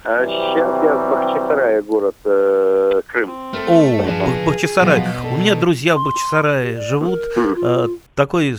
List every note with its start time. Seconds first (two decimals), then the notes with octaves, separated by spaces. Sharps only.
0.17 C3 E3 F#3 G3 C4
3.28 C4
3.53 A3 A4 A#4
4.08 F3 D4 G#4 B4 A5
4.81 B2 F3 F#3
5.24 D4 A4 A#4
5.94 C6
6.62 G4
6.76 D5
7.06 A#4
7.55 F4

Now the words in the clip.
А, сейчас я с Бахчисарая, город э, Крым. О, Бах- Бахчисарай. У меня друзья в Бахчисарае живут. Э, Такой